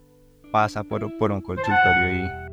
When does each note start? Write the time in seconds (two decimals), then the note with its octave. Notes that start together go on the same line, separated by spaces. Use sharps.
1.57 C5
1.64 A5
1.71 F#5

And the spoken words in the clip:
pasa por, por un consultorio y,